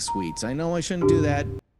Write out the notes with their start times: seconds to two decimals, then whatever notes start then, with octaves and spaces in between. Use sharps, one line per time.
0.08 A#5
1.01 D#2 G#2 C#3 D4 G4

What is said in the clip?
sweets. I know I shouldn't do that.